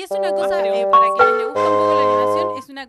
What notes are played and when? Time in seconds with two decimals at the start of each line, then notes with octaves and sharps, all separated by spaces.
0.11 G3
0.93 C#6
1.19 A4 B4 G5
1.55 G#2 C6